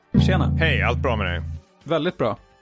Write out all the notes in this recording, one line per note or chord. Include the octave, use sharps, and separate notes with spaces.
E2 C#3 G3 A#3